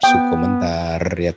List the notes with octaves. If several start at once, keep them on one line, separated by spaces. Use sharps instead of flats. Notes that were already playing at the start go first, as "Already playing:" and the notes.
B3 G5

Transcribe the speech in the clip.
subkomentar. Ya